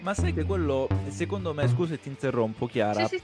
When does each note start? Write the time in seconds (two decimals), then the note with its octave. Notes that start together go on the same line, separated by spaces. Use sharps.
0.18 F2
0.91 G2
1.62 B2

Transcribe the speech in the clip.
ma sai che quello secondo me scusa se ti interrompo Chiara sì, sì, sì.